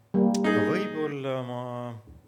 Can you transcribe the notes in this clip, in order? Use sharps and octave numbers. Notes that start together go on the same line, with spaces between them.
G3 A#3
D#4 G#4